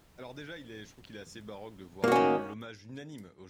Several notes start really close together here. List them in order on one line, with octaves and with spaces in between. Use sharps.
A#3 F#4 C#4 D#3